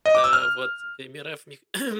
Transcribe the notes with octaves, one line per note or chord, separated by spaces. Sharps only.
D#5
D6
E6
F6